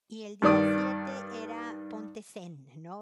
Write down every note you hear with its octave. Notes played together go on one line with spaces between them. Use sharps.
G2 D#3 D5 D#6